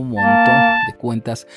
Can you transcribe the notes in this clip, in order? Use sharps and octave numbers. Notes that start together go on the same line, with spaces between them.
A#3 A5